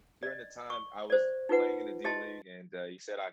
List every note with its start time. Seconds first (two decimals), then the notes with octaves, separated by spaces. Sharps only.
0.23 D5 D#5
0.70 C#6
1.10 C5 D5
1.49 D#4 F4 G4 B4 F#5
2.05 G4 D#5 A5 C6